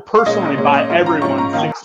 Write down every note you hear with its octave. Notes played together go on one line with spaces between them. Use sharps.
F5
A#2 G#3 C#4 D#5
A#2 G#3 C#4
C#5
D#5
G#2 F3 C#4 F5
A#5
G#2 F3 C#4 C#6
A#5
D#3 A#3 D#4 F5